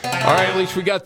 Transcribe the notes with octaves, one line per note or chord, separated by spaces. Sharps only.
B3
F3
A3
A2
F#3